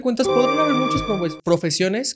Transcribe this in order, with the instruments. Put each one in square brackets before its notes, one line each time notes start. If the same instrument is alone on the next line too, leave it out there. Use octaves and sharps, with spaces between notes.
[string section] D#3 D6 [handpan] G4 C5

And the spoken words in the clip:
cuentas podrán haber muchas pro- profesiones